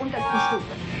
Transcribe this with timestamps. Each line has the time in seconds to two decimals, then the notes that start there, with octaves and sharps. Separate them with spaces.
0.15 G#5
0.20 C#5
0.25 A#4
0.29 G5
0.34 D6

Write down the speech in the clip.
untersten Stufe.